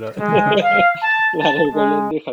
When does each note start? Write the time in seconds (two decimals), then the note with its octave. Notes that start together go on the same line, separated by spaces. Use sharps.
0.20 G#3
0.63 F5
1.03 A5
1.40 A5
1.74 G#3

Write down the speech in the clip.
la- Claro, coño, deja,